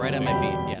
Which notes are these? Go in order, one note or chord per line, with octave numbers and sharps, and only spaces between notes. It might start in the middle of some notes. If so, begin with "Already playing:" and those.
Already playing: F#2 D3 G3 C4
E2 B2 G3 G5 B5